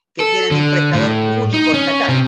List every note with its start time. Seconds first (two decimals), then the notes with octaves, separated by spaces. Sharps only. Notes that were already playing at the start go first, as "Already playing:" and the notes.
0.20 A4
0.51 D3
0.95 A2
1.54 D#4
1.74 C#4
2.09 C3